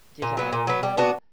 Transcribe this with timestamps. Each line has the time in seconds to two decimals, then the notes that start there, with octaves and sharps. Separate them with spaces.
0.22 A#2
0.37 F#3 B3
0.53 A#2
0.67 F#3 B3
0.83 G3
0.97 B3 D4 F#4